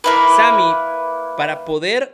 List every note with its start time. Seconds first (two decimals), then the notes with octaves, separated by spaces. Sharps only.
0.04 A#3 E4 B4